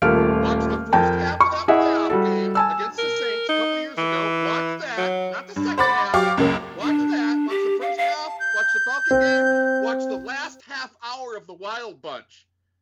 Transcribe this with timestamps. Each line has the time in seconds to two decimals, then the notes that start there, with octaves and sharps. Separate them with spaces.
0.02 D#1 A3 A#3 F4 F6 D7
0.93 F2 A#4 G5 A5
1.41 C#6
1.68 E4 G#4 D#5 E5 F#5
2.10 G3 F#4 A4
2.55 G#5 A5 E6
2.98 A#4
3.49 D#4
3.97 E3
4.97 F#3
5.56 G2
5.78 C5 F#5 B5 D6 A6
6.13 F#3 G4 F5 C#6 D6
6.38 C#2 F#2 A#3
6.82 D4
7.50 G4
7.81 F5
7.97 F5
8.25 A5
8.40 G6
9.11 C4